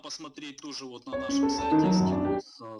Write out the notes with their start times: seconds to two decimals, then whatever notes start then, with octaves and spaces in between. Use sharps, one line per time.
1.13 C#5
1.29 C#4
1.43 A4
1.58 A5
1.71 D#3
1.84 F#3
2.00 F#2
2.12 D4
2.25 G4